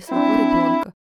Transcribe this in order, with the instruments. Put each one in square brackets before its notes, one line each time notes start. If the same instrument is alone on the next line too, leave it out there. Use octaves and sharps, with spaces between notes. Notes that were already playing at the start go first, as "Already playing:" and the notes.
[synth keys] C4 D4 [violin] E4